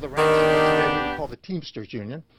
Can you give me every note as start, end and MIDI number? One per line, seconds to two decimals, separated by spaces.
0.18 0.97 51
0.18 1.15 59
0.18 1.15 62
0.18 1.15 67